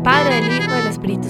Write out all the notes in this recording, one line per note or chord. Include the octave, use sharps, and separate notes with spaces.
G3 A4
G#4
G#4
G4
G#4
A4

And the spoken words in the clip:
Padre, del Hijo, del Espíritu